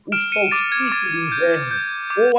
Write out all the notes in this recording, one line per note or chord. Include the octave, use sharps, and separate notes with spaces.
F6 D7 E7
C#7 D#7
D6 A6
G#6
D6 A6
G6
G6
D6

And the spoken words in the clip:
o solstício de inverno ou